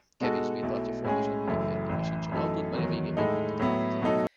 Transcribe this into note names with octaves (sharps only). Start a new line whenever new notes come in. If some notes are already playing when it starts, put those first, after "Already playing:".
B2 G#3 D#4 F#4 A4
B1 B2 A3 E4
A2 G#3 C#4 G#4
F#1 F#2 E3 A3 E4
A1 A2 E3
F#2 E3 A3 D#4 A4
E2 D#3 F#3
A2 G#3 D#4 A4
A2 F#3 B3 E4
B2 F#3 A3 D#4 A4